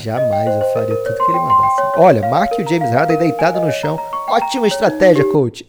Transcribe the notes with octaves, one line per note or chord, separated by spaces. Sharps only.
D#5
G5
C5
C5
A#4
A#4
C#5
C6
G5
C6
G5
C#5
C#5
C#5
F5
F5
A#4
A#5
F5
F5
A#4
A#4
G#5
D#5
C#5
A#5
A#5
C#6
G5
A#5
A#5
C#5
D#4
D#4
G4